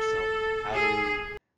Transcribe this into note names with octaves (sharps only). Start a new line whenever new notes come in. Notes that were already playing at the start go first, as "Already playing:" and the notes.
Already playing: A4
G#4